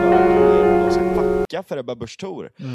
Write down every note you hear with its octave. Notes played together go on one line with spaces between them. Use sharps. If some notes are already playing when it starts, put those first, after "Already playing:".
Already playing: F#3 G#3 F4
F#4
F#3
G#4
F#3 F4
F#4
F#3
G#4